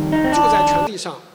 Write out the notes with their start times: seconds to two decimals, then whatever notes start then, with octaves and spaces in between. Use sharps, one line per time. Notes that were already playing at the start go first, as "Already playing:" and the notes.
Already playing: F2 D#3 G3
0.12 D#4
0.24 C4
0.32 D4